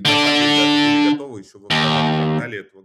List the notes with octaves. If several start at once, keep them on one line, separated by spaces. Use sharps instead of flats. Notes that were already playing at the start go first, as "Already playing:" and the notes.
D3 D4
D#2